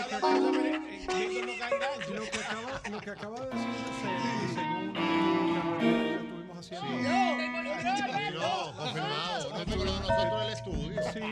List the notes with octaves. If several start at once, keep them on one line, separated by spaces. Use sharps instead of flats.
C#4 D#4 F#4
F#4
C#5
A#2 C4 E4
C3 A#5
D#4 A#5
F2 E3 D4
A#3 D#4 G4 A#4
B3
D1 E2
A#2 C#5 E5 A#5
D3 F3
D#5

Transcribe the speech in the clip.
acaba- eh, Víctor no cae en gancho. lo que acaba, lo que acaba de decir José, y según unos estudios que Albert Mena y yo estuvimos haciendo. Yo. Te involucró, Alberto. No, confirmado. No nosotros el estudio. Sí,